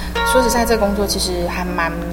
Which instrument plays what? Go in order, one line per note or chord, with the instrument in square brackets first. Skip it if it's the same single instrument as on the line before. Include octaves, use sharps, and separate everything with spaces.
[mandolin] A#4 C#5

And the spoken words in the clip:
说实在，这个工作其实还蛮